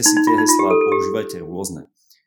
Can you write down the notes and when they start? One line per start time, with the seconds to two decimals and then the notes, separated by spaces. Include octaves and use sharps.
0.06 D#4
0.17 D#4
0.27 F4
0.38 D#4
0.49 F4
0.59 G4
0.70 A4
0.81 A4
0.92 G4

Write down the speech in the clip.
si tie heslá a používajte rôzne.